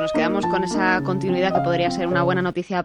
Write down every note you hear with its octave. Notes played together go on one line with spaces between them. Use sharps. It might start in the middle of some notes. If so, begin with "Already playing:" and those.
Already playing: D#5
A#3 D#4
F3 A5
A#3 D#4
C#3
F3 C4
D#5
C#3 F5
F3 C4
C#3 C#5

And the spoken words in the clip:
nos quedamos con esa continuidad que podría ser una buena noticia